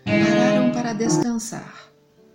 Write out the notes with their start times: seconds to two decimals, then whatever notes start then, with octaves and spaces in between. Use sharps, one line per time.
0.06 D3 E3 G#3
1.05 D#3 F3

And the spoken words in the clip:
pararam para descansar,